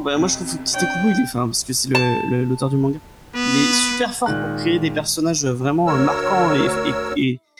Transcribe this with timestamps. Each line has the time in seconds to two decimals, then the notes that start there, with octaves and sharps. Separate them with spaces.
0.13 B1 F2 C3
0.74 C4 D4 C#5 G5
1.95 A5
3.35 B3 B4
4.26 A#2 D#3 G#3 F#6
5.87 D2 A#4 C#5 E6